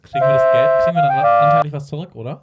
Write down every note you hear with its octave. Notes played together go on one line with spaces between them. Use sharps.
F5
C5 E5
F5
G5
D5 F5